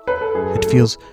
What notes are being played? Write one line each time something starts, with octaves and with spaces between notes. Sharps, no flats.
B4
A4
F#2 G#4
A4
A3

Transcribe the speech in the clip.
It feels